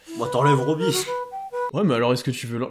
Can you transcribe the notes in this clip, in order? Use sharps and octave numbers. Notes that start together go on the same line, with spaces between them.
E4
B4
B5
B4
A#4
F#4
B4
G5
B4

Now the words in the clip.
Bon, t'enlèves Roby. Ouais, mais alors est-ce que tu veux.